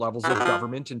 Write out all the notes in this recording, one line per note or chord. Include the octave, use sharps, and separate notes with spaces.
E3
F#3
G#2
B2
F3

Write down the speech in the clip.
levels of government in